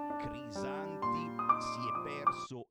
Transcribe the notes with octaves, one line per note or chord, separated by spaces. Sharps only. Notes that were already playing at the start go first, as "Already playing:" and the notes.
Already playing: D4 A5
D4
G3
A#2 C6
D#6
D#4 D6
F3 D#6
D6